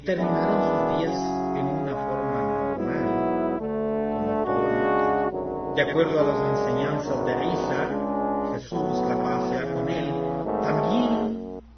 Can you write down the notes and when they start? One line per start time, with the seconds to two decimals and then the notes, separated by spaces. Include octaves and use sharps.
0.17 F#2 E3 G#3 B3 D4
1.03 C#3 F#3 C#4 E4 G#4
1.88 C#3 G#3 C#4
2.74 G#2 F#3 B3 E4
3.59 D2 D3 A3
4.44 C#3 G#3 D4 F#4
5.30 G#1 F#2 D3 F#3
6.16 F#2 C#3 G#3 D4
7.02 G#1 F#2 D3 F#3 B3
7.87 C#2 C#3 G#3 D4
8.73 A2 F#3 B3
9.58 E2 C#3 E3
10.44 G#1 G#2 F#3 A3
11.29 F#2